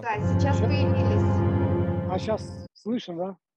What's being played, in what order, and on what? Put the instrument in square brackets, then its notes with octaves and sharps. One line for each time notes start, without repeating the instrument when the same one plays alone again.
[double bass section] G1 F2 A2 C#3 F3